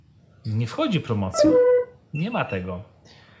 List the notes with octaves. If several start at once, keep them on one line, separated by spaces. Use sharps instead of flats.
E5
D5
D#4
B4